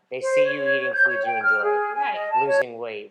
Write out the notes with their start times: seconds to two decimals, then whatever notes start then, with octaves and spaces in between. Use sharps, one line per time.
0.22 C5
0.44 C#5
0.92 G6
1.07 C#5
1.25 G5
1.42 F6
1.63 G#4
1.94 G#5
2.13 D#5
2.31 A5
2.45 C#5